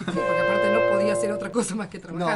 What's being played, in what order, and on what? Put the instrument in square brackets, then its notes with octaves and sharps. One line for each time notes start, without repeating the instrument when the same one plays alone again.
[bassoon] A#2 [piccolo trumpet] C5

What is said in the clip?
Sí, porque aparte no podía hacer otra cosa más que trabajar.